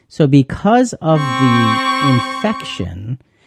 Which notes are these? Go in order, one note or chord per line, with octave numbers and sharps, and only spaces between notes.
C4 C#6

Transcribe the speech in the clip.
So, because of the infection